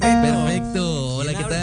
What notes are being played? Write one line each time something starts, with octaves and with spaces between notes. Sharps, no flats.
A#3 A#5